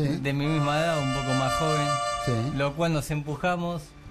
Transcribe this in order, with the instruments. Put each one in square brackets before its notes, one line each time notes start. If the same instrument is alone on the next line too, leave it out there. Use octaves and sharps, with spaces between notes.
[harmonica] D5 F5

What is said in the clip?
de mi misma edad, un poco más joven, sí. lo cual nos empujamos,